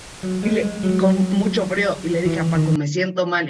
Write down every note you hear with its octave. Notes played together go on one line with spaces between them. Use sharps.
F#3
G#3
G#3
F#3
E3
D#3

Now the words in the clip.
Y, le, y con mucho frío. Y le dije a Paco, me siento mal.